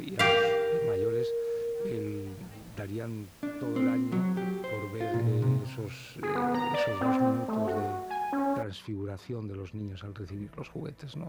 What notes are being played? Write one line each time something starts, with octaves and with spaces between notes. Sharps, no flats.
G4 A#4 F5
D4
C4
F#3
G4
C5
F4
A#2
C3
G#4
B3
A#5
D5
C4
A3
F#4
G#5
C#4